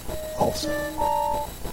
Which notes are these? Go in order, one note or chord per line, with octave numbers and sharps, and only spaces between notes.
D#5
D#4 D5
D5 A5 A#5